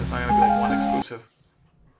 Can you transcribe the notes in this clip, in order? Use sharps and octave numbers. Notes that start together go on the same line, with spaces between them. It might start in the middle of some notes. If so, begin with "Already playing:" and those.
Already playing: C#2 C3 F3
G#3 G#5
G5
F5
G5
C#4 F5